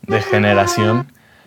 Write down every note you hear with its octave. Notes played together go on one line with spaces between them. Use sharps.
G4
F#4
F#4
F4